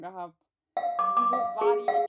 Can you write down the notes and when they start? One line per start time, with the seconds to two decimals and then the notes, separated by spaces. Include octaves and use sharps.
0.77 F5
0.99 D6
1.17 D6
1.33 F5
1.61 G#4
1.88 F5